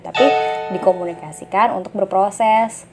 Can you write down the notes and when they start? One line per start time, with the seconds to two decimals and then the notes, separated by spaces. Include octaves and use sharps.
0.15 A4 D#5 F#5 G#5 A5